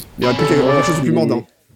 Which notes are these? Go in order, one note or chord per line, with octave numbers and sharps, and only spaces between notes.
C3 C#4 B5
A4
D5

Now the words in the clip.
il aurait pu avoir quelque chose de plus mordant.